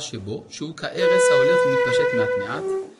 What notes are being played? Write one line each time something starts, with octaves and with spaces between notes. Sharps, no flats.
B4